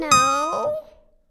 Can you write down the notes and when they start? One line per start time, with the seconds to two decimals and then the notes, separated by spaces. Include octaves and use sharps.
0.12 D#6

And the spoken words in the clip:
No.